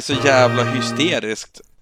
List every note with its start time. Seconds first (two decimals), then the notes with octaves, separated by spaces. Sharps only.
0.11 A#2 G4 D#5